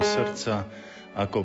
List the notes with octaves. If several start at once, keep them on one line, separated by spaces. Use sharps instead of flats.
G#3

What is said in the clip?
srdca ako